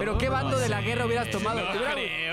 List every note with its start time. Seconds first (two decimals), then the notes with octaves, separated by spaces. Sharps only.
0.13 D#2 A2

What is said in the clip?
¿Pero qué bando de la guerra hubieras tomado? no creo.